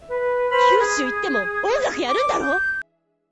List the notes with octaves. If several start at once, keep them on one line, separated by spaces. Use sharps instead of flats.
B4
B4 C5 B5 F6
G#4
D6
G6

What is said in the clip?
九州行っても音楽やるんだろ？